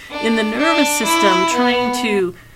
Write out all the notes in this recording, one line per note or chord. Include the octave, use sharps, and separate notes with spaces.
D4
D4
E4
B3